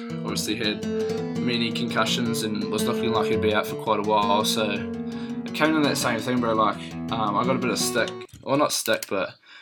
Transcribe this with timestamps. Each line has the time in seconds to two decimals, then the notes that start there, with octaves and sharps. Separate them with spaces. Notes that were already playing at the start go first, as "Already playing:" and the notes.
Already playing: A#3
0.10 E3
0.28 F2
0.46 F2
0.63 F2 A3
0.82 F2 A3
0.99 F2 C4
1.09 A#3
1.17 E3 B3
1.35 E3 A#3
1.53 F2
1.71 E3
1.90 C#3
2.07 F3
2.26 D3
2.43 D3
2.61 D3
2.78 F#2 A3
2.96 F#2
3.15 D3
3.33 F#2
3.51 F#2
3.68 D3
3.86 D3
4.04 F3
4.22 F3 A#3
4.40 F3
4.58 D3
4.76 F#2
4.94 E2
5.12 C#3
5.29 E2
5.48 F#3
5.65 E2 G#3
5.84 C#3 D4
6.01 E2 D4
6.19 E2 E4
6.37 E2 E4
6.55 F#3
6.73 E2
6.91 E2
7.09 C#3
7.27 E2
7.44 F#3
7.62 E2
7.80 A#2 F#4
7.98 F3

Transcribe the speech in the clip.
obviously had many concussions and was looking like he'd be out for quite a while. So it came in that same thing, bro. Like um, I got a bit of stick, or not stick, but